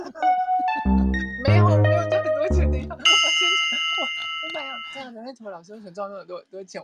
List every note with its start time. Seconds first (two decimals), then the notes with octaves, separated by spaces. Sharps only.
0.22 F#5
0.68 A5
0.85 C2
1.14 A#6
1.48 G#2
1.68 G#2
1.84 D#5
2.12 D#5
2.50 D2
3.05 E6 C7 F7 F#7